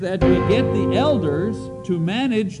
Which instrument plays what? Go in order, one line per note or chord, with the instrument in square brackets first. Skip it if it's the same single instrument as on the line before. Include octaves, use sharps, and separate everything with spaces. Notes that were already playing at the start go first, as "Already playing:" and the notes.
[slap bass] G#1 F2 G#2 [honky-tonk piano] C4 [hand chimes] F#4 A#4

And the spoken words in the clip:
that we get the elders to manage